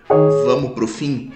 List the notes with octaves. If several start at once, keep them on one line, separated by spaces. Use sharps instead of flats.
D#3 G#4 C#5